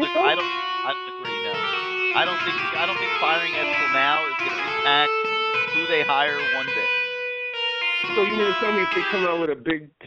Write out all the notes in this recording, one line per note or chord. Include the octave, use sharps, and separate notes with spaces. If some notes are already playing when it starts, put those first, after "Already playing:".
Already playing: F4
F#4
A#4
A4
G4
F#4
F4
E4
F4
F#4
G4
F#4
F4
A#4
A4
G#4
F4
E4
D4
E4
F4
F#4
G#4
A4
A4
B4
B4
B4
C5
B4
B4
A#4
F4
F#4
F4
F4
E4
G#4
G4
F#4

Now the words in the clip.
think so? I don't. I don't agree. No, I don't think. I don't think firing Edsall now is going to impact who they hire one bit. So you mean to tell me if they come out with a big